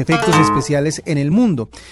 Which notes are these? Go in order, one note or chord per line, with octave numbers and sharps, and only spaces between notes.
A#3
A3
G#2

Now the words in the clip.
efectos especiales en el mundo.